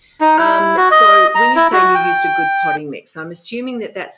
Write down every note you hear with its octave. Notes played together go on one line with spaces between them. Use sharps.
D#4
E4
F#4
D#5
A#5
E4
F#4
G5